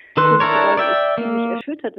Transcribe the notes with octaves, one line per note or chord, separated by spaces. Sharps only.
D#3 A4 B4 C6 F#6
D4 E4 A4 A#4 C#5
D5 E5 G5
A#3